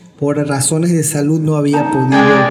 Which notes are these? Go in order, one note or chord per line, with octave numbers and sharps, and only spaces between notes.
D#4 A5
G#3 D5 G5 G#5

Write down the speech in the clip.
Por razones de salud no había podido